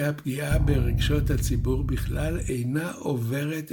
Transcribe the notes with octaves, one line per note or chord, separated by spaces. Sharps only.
F#1 B1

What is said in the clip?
הפגיעה ברגשות הציבור בכלל אינה עוברת